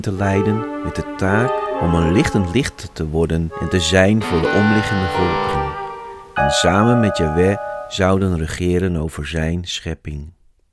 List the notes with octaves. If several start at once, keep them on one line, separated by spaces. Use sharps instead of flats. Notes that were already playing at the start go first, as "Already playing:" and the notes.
G4 A4
D4
G4 G#4 D#5 A5
C#4 A4 C5
G#4 C#5
D3 B3 G#4 A5
D4 A4 B4 G5 F#6
G4 A#4
D5 D#5 F#5 G#5 D#6 F#6